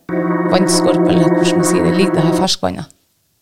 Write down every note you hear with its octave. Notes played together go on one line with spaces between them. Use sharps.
F3 D#4 E4 F#4